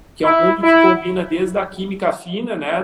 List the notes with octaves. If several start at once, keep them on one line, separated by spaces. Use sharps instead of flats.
E4
E4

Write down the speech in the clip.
Que é um mundo que combina desde a química fina, né?